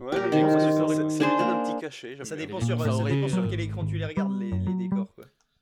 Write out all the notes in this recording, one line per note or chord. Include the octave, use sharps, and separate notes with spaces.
G4 A#4
D#3 C5
D4 G#4 C5
A#3 D4
A#2
A2
C#3
F#3
G#1
G#1
G3
F#2
F#3
G3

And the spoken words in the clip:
Ouais, bien. ça, lui donne un petit cachet. Ça dépend, sur, ça dépend sur quel écran tu les regardes, les, les décors quoi.